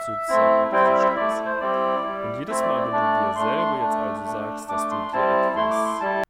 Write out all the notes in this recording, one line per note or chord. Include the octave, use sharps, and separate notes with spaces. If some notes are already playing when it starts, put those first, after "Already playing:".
Already playing: E5
A3 C4 E4
G3 C4 E4 G5
E5
E5
A3 E4 D5
A4
C5
G3 C4 E4 D5
G3 E4
A3 C4 E4 E5
D5
D5
A3 D4
A3 D4 C6
C6
A3 D4
A3 D4
A3 D4 D6
C6
G3 C4 E4 A5
A3 E4 C6
D6
C6
G3 E4 A5